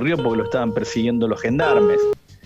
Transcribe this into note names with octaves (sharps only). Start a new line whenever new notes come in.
A#4
A#4
G#4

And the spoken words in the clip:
río porque lo estaban persiguiendo los gendarmes